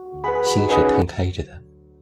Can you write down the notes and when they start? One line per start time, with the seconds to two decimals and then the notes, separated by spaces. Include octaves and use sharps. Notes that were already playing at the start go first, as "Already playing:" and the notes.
Already playing: F#4
0.24 G#4 B4 F#5 B5
0.35 G#4
0.46 F#4
0.58 D#4
0.69 C#4 G#4 B4 D#5 F#5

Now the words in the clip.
心是摊开着的。